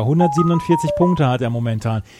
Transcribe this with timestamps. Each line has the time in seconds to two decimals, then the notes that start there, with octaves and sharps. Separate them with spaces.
0.20 G#5
0.38 D#6
0.54 B5
0.71 A#5
0.87 D5
1.01 B5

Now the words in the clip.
147 Punkte hat er momentan.